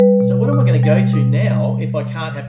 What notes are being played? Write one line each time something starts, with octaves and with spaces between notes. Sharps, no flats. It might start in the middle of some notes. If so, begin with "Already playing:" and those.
Already playing: G3 B4
B2
B2
G3
B2
G3